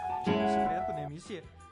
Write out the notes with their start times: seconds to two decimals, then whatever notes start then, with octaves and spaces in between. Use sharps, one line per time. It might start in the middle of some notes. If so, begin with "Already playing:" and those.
Already playing: F#5 G#5
0.10 A5
0.26 G#3 C#4 E4 A5
0.34 E5
0.40 F#5
0.53 F#5
0.66 E5
0.78 E5